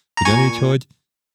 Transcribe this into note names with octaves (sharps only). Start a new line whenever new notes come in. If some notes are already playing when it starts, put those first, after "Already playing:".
A#5
A#2 G#5 C#6